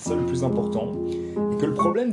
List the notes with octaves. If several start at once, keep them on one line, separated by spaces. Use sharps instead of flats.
F2
G#3
F2
G#3
G#3 C#6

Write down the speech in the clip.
ça le plus important. Et que le problème